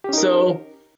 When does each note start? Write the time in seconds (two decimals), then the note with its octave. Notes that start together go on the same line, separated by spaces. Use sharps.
0.04 G4
0.09 C#4
0.13 D#4
0.18 A#4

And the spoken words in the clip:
So